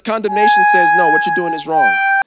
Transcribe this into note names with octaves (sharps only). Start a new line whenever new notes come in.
G#5
G5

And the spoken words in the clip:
condemnation says no, what you're doing is wrong.